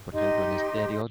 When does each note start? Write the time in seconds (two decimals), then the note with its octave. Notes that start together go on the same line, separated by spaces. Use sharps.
0.13 D#4 G4 D#5 C6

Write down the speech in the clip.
por ejemplo, en estéreo,